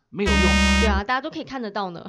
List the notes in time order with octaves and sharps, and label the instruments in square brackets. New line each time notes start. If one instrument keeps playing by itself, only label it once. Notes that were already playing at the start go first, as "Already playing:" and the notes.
[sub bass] C#2 [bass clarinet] G3 [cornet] D#4